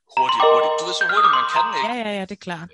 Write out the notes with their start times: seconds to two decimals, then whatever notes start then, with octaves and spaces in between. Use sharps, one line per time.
0.17 A#5
0.29 C6
0.40 A#4 D#5 G5 D6
1.01 G6
1.09 F6
1.17 D#6
1.25 D6
1.33 C6
1.56 A#5